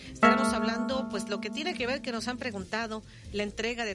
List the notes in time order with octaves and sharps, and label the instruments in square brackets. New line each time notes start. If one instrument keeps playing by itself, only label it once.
[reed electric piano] G#3 A#3 E5 A5 C#6 F6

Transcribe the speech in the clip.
Estaremos hablando pues lo que tiene que ver que nos han preguntado la entrega de